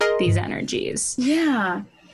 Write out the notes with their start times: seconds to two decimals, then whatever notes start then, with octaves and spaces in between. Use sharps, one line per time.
0.01 G#4 A#4 D#5 C6